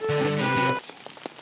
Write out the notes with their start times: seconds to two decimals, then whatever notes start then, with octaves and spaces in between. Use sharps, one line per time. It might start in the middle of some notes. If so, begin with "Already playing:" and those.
Already playing: A4
0.09 D3
0.21 C3
0.24 D3
0.37 D3
0.41 C3 B4
0.57 C3